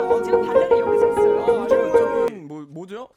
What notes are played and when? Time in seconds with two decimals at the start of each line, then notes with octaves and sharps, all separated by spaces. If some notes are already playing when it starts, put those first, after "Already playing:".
Already playing: F#4 A#4
0.10 A#4
0.33 A#4
0.55 C5
0.71 A#4
0.86 G#4
1.02 A#4
1.17 G#4
1.48 A#4
1.71 C5
1.94 A#4